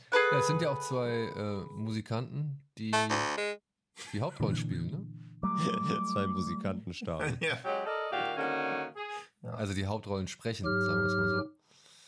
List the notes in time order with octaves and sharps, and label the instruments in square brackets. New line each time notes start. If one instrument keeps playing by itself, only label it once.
[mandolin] G#4 A4 B4 F#5
[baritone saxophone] A3
D2
G#3
[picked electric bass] A#2 D3 E3
[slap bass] F#3 G3 A3 [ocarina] D6
[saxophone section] F#3 G#3 C#4 G4
A4 A#4 D5 D#5
A#2 D#3 F#4 G4 F5
D3 D#3 A#3 C#4 F#4
G#4
[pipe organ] G#2 F#3 G4 F6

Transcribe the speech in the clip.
Ja, es sind ja auch zwei äh, Musikanten, die die Hauptrollen spielen, ne? zwei Musikanten starben. ja. ja. Also die Hauptrollen sprechen, sagen wir es mal so.